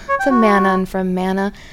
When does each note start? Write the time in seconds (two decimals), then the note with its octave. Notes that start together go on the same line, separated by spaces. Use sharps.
0.09 C#5
0.19 G5
0.30 F#4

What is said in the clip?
to manna and from manna